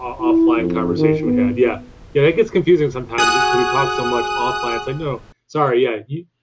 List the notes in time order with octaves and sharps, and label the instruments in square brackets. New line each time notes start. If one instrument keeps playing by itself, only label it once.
[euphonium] E4
F2
D#3
B3
[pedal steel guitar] F#4 G#4 [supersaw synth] D#6 F#6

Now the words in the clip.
Offline conversation we had. Yeah, yeah, that gets confusing sometimes because we talk so much offline. It's like, no, sorry, yeah, you,